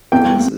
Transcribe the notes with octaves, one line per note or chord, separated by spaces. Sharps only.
E2 G5